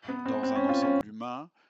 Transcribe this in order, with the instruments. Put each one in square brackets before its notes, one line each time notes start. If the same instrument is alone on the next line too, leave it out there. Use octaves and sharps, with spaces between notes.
[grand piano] B3
C4
C4
C#4
F4
C#4